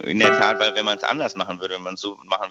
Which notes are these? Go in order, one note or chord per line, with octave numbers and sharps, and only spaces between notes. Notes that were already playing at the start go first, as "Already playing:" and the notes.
G4 E5 F#5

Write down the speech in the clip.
In der Tat, weil wenn man es anders machen würde, wenn man es so machen